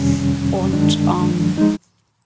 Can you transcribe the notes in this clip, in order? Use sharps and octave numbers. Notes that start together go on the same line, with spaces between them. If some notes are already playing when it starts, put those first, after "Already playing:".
Already playing: F2 C3 D#3 G3 C#4
G2 D#3 G#3 D4
F3 G#3 D#4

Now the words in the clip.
Und, ähm,